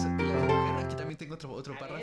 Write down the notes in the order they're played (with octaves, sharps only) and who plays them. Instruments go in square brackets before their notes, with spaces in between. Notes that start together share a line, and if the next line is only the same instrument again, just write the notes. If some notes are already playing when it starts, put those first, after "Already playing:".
Already playing: [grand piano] F2
[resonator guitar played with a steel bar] G4 A#4
[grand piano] C3
[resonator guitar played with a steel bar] A#4
A4 C5